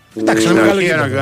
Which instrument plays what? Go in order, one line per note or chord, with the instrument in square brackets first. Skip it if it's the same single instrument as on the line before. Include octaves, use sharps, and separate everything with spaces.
[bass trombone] A2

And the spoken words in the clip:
Εντάξει, ένα Στην μεγάλο αρχή ένα- γήπεδο.